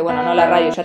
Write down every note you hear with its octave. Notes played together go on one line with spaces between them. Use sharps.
B3
E4 B4 E5